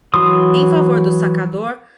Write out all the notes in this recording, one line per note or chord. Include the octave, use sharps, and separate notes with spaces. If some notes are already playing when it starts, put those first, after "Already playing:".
E3 F#3 C6 D#6